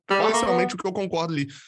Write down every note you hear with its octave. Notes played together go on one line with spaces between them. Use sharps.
G3
A3
A#3
B3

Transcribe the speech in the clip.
parcialmente o que eu concordo ali,